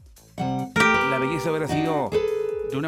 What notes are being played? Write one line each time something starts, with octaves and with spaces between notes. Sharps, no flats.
C3 G3 F#5
A3 G4 A#4
B4
D4 D#4 F#4
G#4 A4 B4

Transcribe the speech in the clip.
la belleza hubiera sido de una